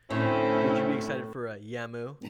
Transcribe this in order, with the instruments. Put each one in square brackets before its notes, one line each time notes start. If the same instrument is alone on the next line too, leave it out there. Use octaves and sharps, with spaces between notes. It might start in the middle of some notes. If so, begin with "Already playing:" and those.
[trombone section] D2 C4 [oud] A2 [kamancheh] C#4 E4